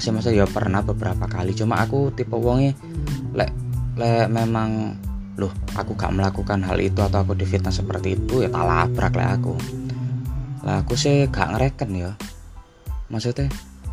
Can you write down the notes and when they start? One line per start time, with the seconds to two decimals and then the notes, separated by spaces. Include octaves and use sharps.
0.04 F#2
0.22 F#2
0.34 G2
0.41 F#2
0.59 A2
2.27 A2
2.83 E3
2.97 D3
3.11 C3
3.25 B2
3.38 B2
4.50 G2
5.62 G2
5.75 A2
5.88 G2
6.74 F#2
7.78 G2
7.85 F#2
8.13 A2
8.41 B2
9.53 C3
9.72 C3
9.90 B2
10.09 C3
10.37 D3
10.65 D3
10.79 C3
10.93 D3
11.07 B2
11.20 C3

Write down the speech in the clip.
sih masa ya pernah beberapa kali. Cuma aku tipe wonge lek lek memang loh aku gak melakukan hal itu atau aku difitnah seperti itu ya tak labrak lek aku. Lah aku sih gak ngereken ya. Maksudnya